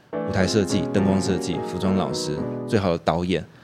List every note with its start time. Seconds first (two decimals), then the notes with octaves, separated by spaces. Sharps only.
0.13 E3 A3 D4
0.41 G#3 C4 F4
0.70 B2 G#3 C#4
0.97 C3 F3 A#3 C#4 F#4
1.26 G3 A#3 C#4 F#4
1.53 F#3 A#3 D#4 G#4
1.82 A#3 D#4 F#4 A4
2.09 D#3 F#3 B3
2.37 B2 G#3 B3 D4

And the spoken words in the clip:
舞台设计、灯光设计、服装老师、最好的导演、